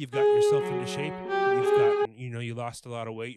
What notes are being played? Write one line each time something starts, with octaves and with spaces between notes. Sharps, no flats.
G#4
F#3
G4
G#4